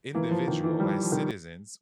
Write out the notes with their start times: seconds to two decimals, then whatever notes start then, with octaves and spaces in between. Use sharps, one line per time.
0.14 E3 A#3
0.31 F3
0.48 D#3
0.64 E3
0.80 F3 G3
1.02 F3
1.12 D#3